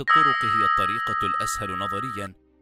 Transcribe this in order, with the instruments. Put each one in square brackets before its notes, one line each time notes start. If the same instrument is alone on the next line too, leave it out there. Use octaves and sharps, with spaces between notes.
[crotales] D#6 E6 G#6 A#6